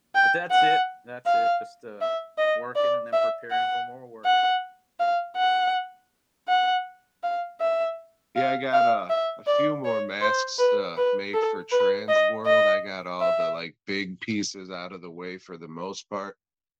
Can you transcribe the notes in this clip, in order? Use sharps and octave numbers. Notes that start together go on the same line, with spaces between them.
G5
F#5
F5
E5
D#5
D5
E5
F#5
F#5
F5
F#5
F#5
F5
E5
F5
F5
E5
D5
C#5
C5
B4
B4
A4
B4
D#5
D#5
E5